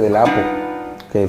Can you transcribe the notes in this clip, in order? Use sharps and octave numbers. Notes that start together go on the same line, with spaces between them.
G3 D4 D#4 F4 B4 F#5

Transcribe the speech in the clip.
de la APO, que